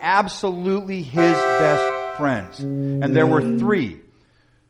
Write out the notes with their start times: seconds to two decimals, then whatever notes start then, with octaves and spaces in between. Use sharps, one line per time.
1.17 G4 C5 E5 F#5 G5
2.59 C#3
3.05 C3
3.42 A#3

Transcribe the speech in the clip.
absolutely his best friends. And there were three